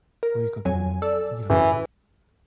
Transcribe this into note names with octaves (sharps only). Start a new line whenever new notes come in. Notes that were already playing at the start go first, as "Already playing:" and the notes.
A#4
F2 F#3 G#5
A4 D5 E6
F#2 A2 C#3 E3